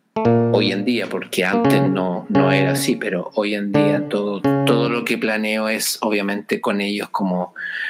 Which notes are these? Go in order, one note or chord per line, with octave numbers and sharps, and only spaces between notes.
A3
A#2 A#3
A#3
C#3 C#4
C#3 C#4
D3 D4
C#3 C#4